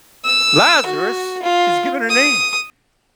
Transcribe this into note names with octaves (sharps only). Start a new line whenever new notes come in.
E6
F#4
F4
D#6